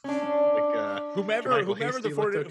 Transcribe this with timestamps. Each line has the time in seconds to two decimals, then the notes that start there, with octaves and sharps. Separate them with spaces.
0.04 C#4 D4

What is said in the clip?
like uh whomever whomever the 40, okay.